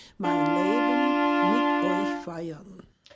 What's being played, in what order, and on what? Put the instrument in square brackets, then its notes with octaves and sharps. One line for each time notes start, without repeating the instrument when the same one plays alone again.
[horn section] D4 F4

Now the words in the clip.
mein Leben mit euch feiern.